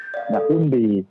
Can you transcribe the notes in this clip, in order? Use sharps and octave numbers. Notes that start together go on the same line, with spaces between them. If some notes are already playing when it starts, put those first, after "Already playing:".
Already playing: G6 A6
D5 F5
A4